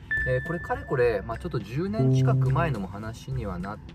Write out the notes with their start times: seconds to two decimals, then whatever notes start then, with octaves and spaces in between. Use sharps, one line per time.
0.11 A6
1.99 C3